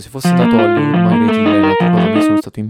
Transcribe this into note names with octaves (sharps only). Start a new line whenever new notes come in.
F3
A#3
F4
D3
F3
A#3
A3
D#4
A#4
F3
A3
D#4